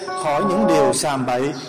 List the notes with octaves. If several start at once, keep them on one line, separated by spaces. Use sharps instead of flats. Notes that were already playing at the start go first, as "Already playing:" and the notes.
F#4
C#6
C#3
G#3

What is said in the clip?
khỏi những điều sàm bậy